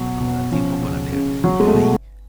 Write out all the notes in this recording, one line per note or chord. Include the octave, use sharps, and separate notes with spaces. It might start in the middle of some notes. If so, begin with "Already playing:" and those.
Already playing: B2 F#3
B2
F3 C#4
C#3
C#3
F#3
G#3
A3
B2